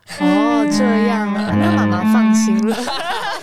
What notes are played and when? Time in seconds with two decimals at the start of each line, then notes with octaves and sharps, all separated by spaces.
0.19 D4
0.72 G#3
1.48 G#2
2.03 A3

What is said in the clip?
哦，这样啊， 那妈妈放心了。